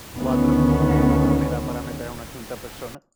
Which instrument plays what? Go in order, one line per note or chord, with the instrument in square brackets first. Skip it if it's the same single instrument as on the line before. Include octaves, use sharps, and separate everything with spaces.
[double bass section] D2 D#3 B3 C#4